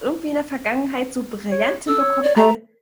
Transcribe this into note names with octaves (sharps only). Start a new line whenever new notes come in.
C#5
A4 E6
C#5
D5
A3 G4 A#5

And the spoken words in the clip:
irgendwie in der Vergangenheit so brillant hinbekommen, alle,